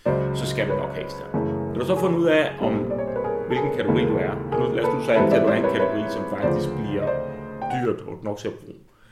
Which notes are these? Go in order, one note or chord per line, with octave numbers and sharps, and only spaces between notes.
C#2 C#3 F#3 C5 D5
B4 C#5
F#2 C#3 E3 A3
G#4
B1 A#2 G3 C4 A4
D5
C#5
C5
B4
G#4 A#4
A4
G#4 A#4
D#2 C#3 E3 G#3 A4
A#4
A4
G#4 A#4
A4 B4
G#2 E3 G3 C4 E4 A4 B4
D5 E5
C5 D5
B4 C#5
B4 C#5
D2 C#3 F3 C5 D5
D#5
C5 D5
G5
F#5